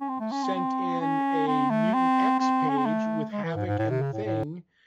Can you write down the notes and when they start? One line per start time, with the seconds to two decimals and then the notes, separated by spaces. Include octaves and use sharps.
0.01 C#4
0.09 C4
0.20 A3
0.32 C#4
0.43 C4
0.55 C4
1.01 C#4
1.47 C4
1.70 A3
1.94 C4
2.40 C4
2.69 C#4
2.77 C4
2.86 A3
3.32 G#3
3.44 E3
3.55 G#2
3.66 G#2
3.78 A2
3.90 C3
4.01 C#3
4.13 A2
4.25 A2